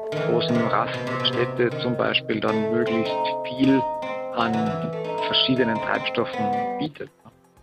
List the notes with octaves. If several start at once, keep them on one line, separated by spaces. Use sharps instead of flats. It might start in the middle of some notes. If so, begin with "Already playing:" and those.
Already playing: A3
D#3 E3
D#3
C3
B2
C3
B2
C3
D#3
A3
C4
D#4
D#4
C4
F#3
E3
E3
A3
D#4
E4
D#4
C4
C4
B3
G3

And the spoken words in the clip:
großen Raststätte zum Beispiel dann möglichst viel an verschiedenen Treibstoffen bietet.